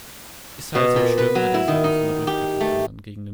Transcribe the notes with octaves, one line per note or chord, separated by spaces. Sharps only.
B2
A#2
B4
F#3
E4
D#3
D#4
G4
A3